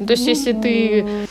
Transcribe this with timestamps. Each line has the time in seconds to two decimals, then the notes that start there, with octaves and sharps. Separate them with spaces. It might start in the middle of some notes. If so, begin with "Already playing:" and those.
0.03 A3
0.15 B3
0.26 D#4
0.37 C#4
0.49 A3
0.71 G#3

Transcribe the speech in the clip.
Ну, то есть если ты